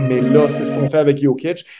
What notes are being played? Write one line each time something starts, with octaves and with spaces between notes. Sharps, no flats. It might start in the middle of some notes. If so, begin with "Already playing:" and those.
Already playing: D#5
C#3 A#3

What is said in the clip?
Mais là, c'est ce qu'on fait avec Jokic.